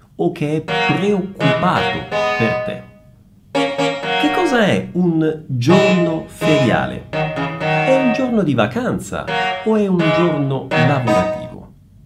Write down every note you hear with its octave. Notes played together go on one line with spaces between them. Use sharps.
F#3 A#3
E3 G#3
F#3 A#3
G#3 B3
A#3 C#4
A#3 C#4
F#3 A#3
E3 G#3
E3 G#3
D#3 F#3
C#3 E3
D#3 F#3
F#3 A#3
E3 G#3
D#3 F#3
B3 D#4